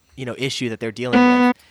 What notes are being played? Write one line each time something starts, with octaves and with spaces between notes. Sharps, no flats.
B3